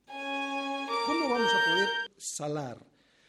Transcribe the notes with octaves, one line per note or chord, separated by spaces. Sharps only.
C#4 G#5
A#4 D6
A#4 G6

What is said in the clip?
¿Cómo vamos a poder salar